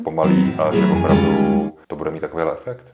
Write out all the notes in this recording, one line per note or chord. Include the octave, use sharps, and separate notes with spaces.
F#3 B3 C4
A2
F#3 A3 D#4 E4 G#4 A#4
F2 G#5
D2 G3 G#3 C#4 F4 G#5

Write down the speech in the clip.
zpomalí a že opravdu to bude mít takový efekt?